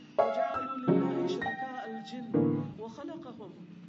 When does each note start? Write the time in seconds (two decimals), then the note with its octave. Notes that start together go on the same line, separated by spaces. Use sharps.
0.18 C#5 E5 F5 G#5
0.54 E6
0.87 C#3 F3 F#3 G#3
1.42 G5 A#6
2.34 A2 D3 E3 A#3 B3